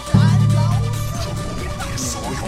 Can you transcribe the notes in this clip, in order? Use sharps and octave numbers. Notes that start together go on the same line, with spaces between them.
A2 D3 F#3 G3